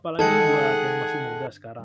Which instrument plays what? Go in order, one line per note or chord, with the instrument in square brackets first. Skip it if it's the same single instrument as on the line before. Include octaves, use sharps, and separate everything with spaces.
[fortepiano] D#3 G#3 [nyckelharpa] G#4 F#5 [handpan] A4 [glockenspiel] A5 G#6 C#7